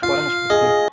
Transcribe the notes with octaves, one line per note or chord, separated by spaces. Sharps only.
F4 F5
G#4 D#5